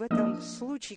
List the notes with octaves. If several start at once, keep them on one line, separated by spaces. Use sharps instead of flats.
F3 A#3 D4 D#5